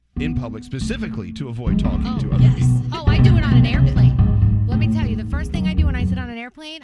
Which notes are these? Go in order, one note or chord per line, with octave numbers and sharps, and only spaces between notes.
B3
A3
F#3
G#3
B3
A3
C#3
C#3
B2
B2
A2
B2
A2
B2
C#3
B2
G#2
G#2
A2
G#2
E2
F#2
E2
F#2